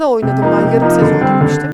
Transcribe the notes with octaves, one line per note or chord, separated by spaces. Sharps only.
C3
F3 A#3 D#4
C3
F3 A#3 D#4
D3
G3 C4
D3